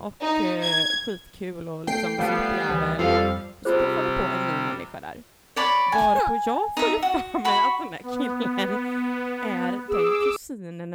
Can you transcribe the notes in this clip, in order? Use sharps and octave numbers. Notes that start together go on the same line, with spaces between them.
D#4
G#6
A3 G5 C7
F3 G3 A3 B3
D2 E3
F2 F3 G3 A4 F5
C3 G3 F4 G#4 C5
C#5 D5 B5
G#5
D#4 E5
F#4
F#4 B5 C#6
B3
G#4 D6 E6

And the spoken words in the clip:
och eh, skitkul och liksom superjävel och, och så träffar vi på en ny människa där. Varpå jag får ju för mig att den här killen är den kusinen